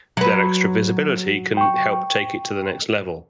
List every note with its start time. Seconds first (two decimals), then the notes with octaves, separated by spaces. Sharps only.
0.17 F#3 B4
1.57 G5 C#6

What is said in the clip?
that extra visibility can help take it to the next level.